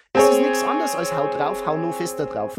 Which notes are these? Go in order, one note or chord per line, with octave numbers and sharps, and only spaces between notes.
C4 G#4 C#5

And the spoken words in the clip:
Es ist nichts anderes als hau drauf, hau nur fester drauf.